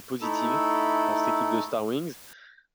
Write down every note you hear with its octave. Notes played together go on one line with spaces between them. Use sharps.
A3 D#4 E4 A4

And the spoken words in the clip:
positives pour cette équipe de Star Wings.